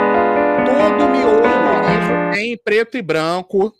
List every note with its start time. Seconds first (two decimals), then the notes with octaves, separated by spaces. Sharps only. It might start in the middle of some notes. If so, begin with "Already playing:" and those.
Already playing: G#3 B3 D4
0.14 F4
0.36 D4
0.58 B3
0.80 G#3
1.00 F4
1.23 D4
1.45 B3
1.66 G#3
1.88 F3
2.09 D4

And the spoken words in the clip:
todo o miolo do livro é em preto e branco.